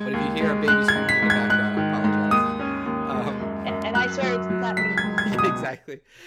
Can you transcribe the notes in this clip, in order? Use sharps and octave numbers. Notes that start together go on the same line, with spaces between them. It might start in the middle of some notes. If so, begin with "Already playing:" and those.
Already playing: G#3 G#6
D#2
G#3
G#3 F#6
G#6
G#2
B6
G#2
G#6
G#2 F#6
D#3
G#2
D#2 D#6
C#4
D#2
G#3
F#2
F#2
F#3 F#6
F#3
F#3
C#2 B6
G#6
G#3
G#6
B2
D#6